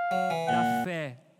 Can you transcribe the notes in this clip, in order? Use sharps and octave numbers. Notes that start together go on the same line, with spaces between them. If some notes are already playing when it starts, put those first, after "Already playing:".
Already playing: F5
F#3
E3
A#2 F#5